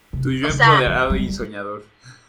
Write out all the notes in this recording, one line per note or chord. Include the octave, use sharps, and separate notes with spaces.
C3
C#3
F3
G3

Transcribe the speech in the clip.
Tu yo O sea- empoderado y soñador.